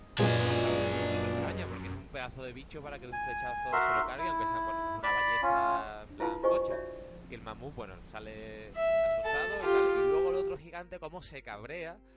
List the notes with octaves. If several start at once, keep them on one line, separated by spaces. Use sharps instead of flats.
F#2 A#2 F#3 G#3 B3 D4 G#5
G#5
F#4 A#4 E5 C6
E4
D5 B5
C#4 F4
E4 F4 B4 F5 A5 B5
F4 G4 C5 D#5 G#5 C#6
F#4 C#5 D5 E5
E5
A4 A5
F4 G4
G4